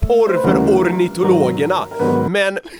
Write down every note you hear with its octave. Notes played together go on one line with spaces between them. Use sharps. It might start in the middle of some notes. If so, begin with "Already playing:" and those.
Already playing: A3 A4
C5
B4
D2 C#3 E3 G3 A#3 A#4
G#2 D#3 F#3
A#4
G#2 D#3 F#3 B3 B4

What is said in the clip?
porr för ornitologerna. Men